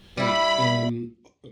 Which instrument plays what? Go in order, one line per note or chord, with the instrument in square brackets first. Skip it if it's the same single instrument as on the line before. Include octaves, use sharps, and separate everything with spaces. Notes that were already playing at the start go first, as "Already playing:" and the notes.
[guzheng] G3 E4 [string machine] B5